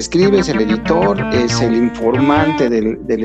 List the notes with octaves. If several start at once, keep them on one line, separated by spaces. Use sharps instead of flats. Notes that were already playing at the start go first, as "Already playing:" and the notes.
D#3 C4
G3
G3 A#3
F#3
F#3 A3
D#3
C3 A3
G2
A#2 A#3
A#2 D4
G2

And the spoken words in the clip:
escribe, es el editor, es el informante del,